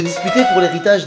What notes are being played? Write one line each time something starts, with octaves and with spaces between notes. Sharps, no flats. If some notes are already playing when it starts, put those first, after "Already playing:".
C#5
F5
E5
F#5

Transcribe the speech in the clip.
disputaient pour l'héritage